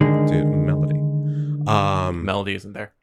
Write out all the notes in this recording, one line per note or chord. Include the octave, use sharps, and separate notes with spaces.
D3 D#3 G#3